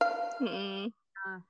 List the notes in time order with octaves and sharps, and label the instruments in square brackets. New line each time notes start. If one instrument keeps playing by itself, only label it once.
[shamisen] F5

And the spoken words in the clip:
Mm.